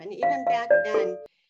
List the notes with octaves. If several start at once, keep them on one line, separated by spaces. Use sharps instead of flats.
F5
F5
D5
A4